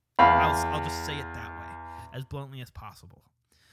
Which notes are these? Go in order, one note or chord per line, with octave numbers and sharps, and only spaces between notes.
E2 F5 B5